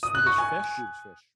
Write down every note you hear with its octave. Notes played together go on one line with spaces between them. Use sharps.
D#6
F#6
C#6
G#5